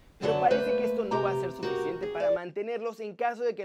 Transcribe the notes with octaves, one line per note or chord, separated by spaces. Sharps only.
F#2 D3 F#3 B3 A5
A3 A#3 B4 C5
C3 G4 A#5
F#4 G4 A#4
G#4
D5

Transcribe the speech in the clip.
Pero parece que esto no va a ser suficiente para mantenerlos en caso de que